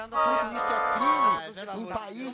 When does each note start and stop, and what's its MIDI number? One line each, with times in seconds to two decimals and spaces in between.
0.14 0.41 61
0.14 0.41 70
0.14 0.41 75
0.14 0.41 87
0.52 0.98 59
0.52 0.98 62
0.52 0.98 69
0.52 0.98 72
0.52 0.98 75
0.52 0.98 77
0.98 1.33 55
0.98 1.33 60
0.98 1.33 73
0.98 1.33 83
0.98 1.33 85